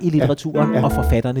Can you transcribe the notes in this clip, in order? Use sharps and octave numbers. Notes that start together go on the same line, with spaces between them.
A3 E4 B4
D2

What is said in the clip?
i litteraturen, ja. Ja. og forfatterne